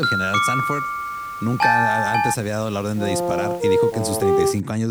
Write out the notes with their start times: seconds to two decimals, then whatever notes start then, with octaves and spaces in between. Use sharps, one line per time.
0.03 F6
0.34 D6 C#7
1.60 G#5 A5 G6 A6
2.14 G#5
2.99 F3
3.61 A#4
3.92 A2
4.21 G4